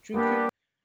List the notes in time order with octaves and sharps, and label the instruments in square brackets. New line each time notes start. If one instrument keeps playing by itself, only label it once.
[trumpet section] G3 B3 D4 G4 [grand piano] A#3